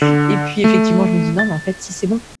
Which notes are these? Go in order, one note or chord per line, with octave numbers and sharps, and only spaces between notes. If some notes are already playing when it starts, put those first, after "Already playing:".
D3
A3
A6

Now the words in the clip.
et puis effectivement je me dis non mais en fait si c'est bon.